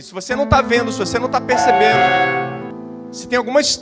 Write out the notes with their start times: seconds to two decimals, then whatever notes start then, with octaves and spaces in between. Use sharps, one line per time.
1.52 E4 C#5 F5 F#5 A5
1.92 C3 F#4 F5